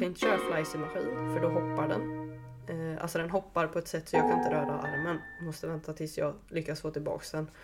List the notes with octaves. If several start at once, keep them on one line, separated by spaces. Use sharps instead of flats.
D4 F#4 A#4 C5 D#6
B2 D#4 D#6
B3 G#4 A4 G5 G#5 A#5
A6